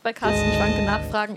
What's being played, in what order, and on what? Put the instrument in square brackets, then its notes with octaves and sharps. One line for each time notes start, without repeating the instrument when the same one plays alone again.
[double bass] G#1 D2 [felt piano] G#3 [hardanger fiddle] D#5 A5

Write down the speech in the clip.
bei Carsten Schwanke nachfragen.